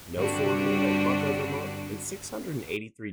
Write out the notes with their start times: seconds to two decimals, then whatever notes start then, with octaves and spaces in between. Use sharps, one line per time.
0.16 G2 D3 C4 D4 F#4 G4